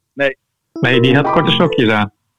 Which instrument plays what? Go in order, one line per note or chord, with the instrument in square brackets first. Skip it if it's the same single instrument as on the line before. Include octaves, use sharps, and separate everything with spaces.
[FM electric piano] E4
[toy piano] F4 F#4 A#4
[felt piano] C#3
[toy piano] E4 G#4 [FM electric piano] D#5 [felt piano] G5 B5 D6
[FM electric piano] C3 F3 A3
A4 B4